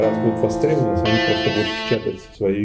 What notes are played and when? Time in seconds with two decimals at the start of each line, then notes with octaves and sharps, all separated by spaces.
0.01 A2 E3 F3 D#4
1.05 A3